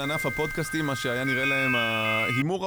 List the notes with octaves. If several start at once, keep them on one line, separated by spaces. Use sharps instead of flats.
D#6 G6 C7
D#6 G6
D#6 G6 C#7
D#7
E7
F#7
D#6 G6
C7
C#7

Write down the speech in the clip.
ענף הפודקאסטים, מה שהיה נראה להם ההימור